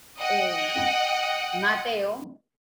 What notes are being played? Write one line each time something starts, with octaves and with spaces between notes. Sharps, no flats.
D#5 F#5 G5